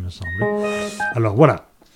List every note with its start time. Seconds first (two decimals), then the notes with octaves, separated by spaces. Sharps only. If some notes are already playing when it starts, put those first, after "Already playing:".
0.25 A#6
0.42 G#3
0.62 D#5
1.00 G#5 G6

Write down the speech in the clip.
me semble. Alors voilà.